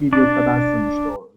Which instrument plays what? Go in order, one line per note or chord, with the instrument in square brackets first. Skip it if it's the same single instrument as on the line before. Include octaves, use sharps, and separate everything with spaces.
[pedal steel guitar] D4 D5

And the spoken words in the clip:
bir yıl kadar sürmüştü o